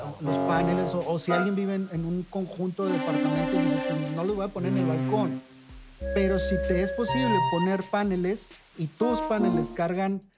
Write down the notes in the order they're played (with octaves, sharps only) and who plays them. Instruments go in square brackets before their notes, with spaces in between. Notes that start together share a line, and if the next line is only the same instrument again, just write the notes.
[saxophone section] F#2 C#3
E3 B3 G#4 F5
[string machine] C4 D4
C3
[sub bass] C2 [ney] C#5
[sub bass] C3 [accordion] A#5
[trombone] D#4
[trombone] A2 [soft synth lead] A#3 [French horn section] F4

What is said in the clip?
los paneles, o, si alguien vive en, un conjunto de departamentos, dices, pues no los voy a poner en el balcón. Pero si te es posible poner paneles y tus paneles cargan